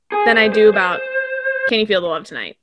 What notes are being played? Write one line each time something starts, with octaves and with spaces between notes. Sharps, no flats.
G#4
C5
C5
C5